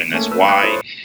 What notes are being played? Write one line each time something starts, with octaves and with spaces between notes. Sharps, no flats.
A3 A#3 C#4 G#5
B4 E6
E5 B5 C#6 D#6 F#6 C#7
E4 F4 A4 C5 C#5